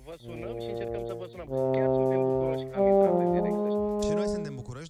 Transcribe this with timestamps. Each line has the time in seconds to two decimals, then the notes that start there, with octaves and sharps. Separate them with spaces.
0.22 A#2
1.50 C3
2.76 G3
3.08 F3
3.40 G#3